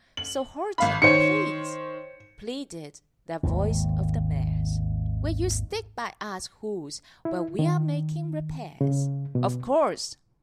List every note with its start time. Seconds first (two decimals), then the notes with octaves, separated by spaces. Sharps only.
0.17 F#7
0.78 G#1 F5 B5
1.02 D#3 C5 C#5 C#7
3.43 G#1 D#2
7.25 E4
7.59 D#3
8.81 C#3
9.35 B2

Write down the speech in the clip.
So Horton, please, pleaded the voice of the mayor's. Will you stick by us whos while we are making repairs? Of course,